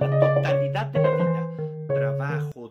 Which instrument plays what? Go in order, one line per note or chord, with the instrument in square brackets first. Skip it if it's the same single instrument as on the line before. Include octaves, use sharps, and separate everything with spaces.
[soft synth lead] C#3 [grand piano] D5
[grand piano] D#5
D5
D5
C#5
[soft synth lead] D#3 [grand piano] C#5
[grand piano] C5
B4
[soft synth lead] F3 [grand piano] C5
[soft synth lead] E3
D#3
[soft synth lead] C#3 [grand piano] C#5
[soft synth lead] D#3
D3